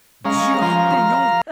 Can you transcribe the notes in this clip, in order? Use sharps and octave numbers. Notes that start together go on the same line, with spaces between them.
G#3 C#4 F5 A#5
F3 F5 A#5